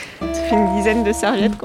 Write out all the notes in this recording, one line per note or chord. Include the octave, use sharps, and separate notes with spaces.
C#2 E4 D5
F5 A#5
F1 G#3